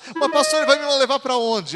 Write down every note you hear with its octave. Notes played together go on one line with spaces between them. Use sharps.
E4
G#4
E4
D#5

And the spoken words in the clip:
mas pastor, ele vai me levar para onde?